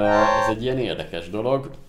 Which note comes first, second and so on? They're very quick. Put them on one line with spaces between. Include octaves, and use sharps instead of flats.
G5 A#5 A5 C5 C#5